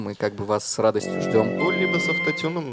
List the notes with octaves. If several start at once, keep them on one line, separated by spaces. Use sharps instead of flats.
F#1 F#4 E5
D#3 F3 C6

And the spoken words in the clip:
мы как бы вас с радостью ждем. Ну, либо с автотюном,